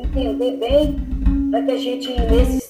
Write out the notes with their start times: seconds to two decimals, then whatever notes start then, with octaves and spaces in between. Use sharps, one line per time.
0.04 D#4
0.13 C#4
0.70 D#4
0.83 C#4
0.98 C4
1.11 C4
1.22 D#4
1.26 C#4
2.18 D#4
2.29 C#4
2.38 C4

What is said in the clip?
entender bem, para que a gente, nesses